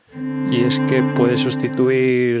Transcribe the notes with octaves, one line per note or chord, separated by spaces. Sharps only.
D3 C4